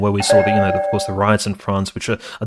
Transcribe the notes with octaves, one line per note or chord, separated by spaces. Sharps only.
G5
D5
G5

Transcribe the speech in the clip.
where we saw the, you know, of course, the riots in France, which are, are